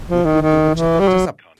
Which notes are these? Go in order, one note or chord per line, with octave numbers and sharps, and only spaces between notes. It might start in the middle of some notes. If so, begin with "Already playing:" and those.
F3
D#3
D#3
E3
G3
F#3